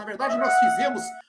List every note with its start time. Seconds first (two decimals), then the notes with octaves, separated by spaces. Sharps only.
0.20 D#5
0.30 E5
0.40 F#5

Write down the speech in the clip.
Na verdade, nós fizemos